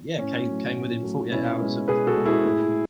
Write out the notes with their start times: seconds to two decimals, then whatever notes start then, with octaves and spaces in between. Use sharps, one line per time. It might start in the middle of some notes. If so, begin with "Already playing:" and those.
0.18 A2 C#4
0.48 F#3 A3
0.75 A2
1.03 F#3 A3
1.32 B2 C#4 E4
1.60 G#3 B3
1.88 B2 G#4 B4
2.07 F#4 A4
2.17 G#3 B3
2.26 E4 G#4
2.45 A2